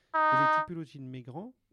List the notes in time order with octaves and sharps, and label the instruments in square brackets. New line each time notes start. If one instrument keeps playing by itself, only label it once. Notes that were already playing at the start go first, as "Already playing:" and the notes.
[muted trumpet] D#4